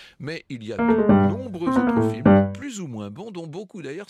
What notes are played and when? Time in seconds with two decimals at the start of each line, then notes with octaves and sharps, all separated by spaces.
0.79 A#3
0.88 A3
0.98 G#3
1.09 G2 G3
1.66 C4
1.76 B3
1.87 A#3
1.96 A2 A3
2.25 G2 G3